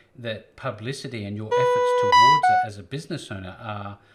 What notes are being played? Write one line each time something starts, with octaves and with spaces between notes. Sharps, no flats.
B4
B5
F#5